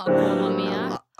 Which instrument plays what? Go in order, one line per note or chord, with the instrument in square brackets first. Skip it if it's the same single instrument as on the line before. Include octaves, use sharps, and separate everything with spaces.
[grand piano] A2 F#3 A#3 D4 G4 [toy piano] C5
[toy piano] B4
A#4